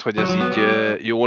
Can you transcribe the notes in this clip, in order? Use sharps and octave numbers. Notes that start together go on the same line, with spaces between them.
F#3
F#3
B3
G3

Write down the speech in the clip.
hogy ez így jó